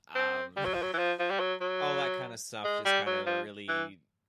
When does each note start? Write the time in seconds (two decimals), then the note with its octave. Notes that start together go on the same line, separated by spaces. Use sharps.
0.15 C4
0.57 G3
0.65 F#3
0.74 F3
0.82 F#3
0.94 E3
0.98 F3
1.19 F3
1.30 G3
1.40 F#3
1.61 F#3
2.65 G#3
2.85 G3
3.06 F#3
3.26 F3
3.69 E3